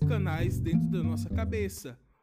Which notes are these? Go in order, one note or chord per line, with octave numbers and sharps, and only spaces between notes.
F#2 D3
D#1 G2 B2
E3 A3 A#3
G2 A#3
E2 G2